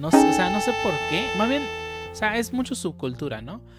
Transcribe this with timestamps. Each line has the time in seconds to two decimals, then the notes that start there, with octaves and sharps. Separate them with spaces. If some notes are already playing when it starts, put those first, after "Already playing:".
0.13 C#4 D#4 G#4 A4 G5 G#5